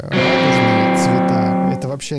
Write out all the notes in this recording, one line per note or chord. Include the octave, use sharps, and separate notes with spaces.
F#3 C4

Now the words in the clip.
радужные цвета. Это вообще,